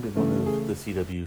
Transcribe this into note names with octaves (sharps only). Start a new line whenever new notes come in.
C#3 E3 A3
G#4